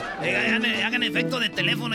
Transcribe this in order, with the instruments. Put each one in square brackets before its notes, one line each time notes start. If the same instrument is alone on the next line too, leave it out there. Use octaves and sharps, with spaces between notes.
[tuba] B2 [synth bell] A4
[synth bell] A3
A3
D4
[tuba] E3 [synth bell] B3
[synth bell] E4
[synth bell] D3 [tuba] F3